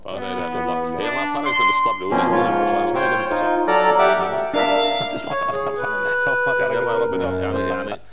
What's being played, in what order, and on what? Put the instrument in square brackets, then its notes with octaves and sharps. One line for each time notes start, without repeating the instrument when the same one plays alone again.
[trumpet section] B3
D4
C6
[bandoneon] B2 F3 A#3 C4 C#4
G#2 F4 C#5
C5 C#5 G5
D#4 F4
F#3 A4 D5 A#5 F6
G4 E5 F#5 D6
[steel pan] D4 A#4 E5 [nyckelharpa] F5
[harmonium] C#5
G#4
B4
A#4
F#2
C5